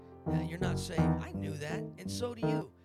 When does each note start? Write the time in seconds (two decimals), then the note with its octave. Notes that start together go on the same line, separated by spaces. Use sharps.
0.26 E2 D#3
0.61 F#1
0.98 E2 D#3
1.34 G2
1.69 D#3 A3
2.05 G2
2.42 D#3 A3